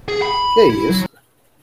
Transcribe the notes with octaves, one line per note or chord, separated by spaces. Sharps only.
G#4
B5
E4
F#3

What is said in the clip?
Que isso?